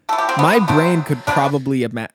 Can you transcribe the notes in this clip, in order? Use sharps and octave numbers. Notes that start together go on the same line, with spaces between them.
E3 A3 A4
G4
C4
B3
B3
B2 F#3 A3 C4
C3 G3 B3 D4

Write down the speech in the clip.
my brain could probably imagine.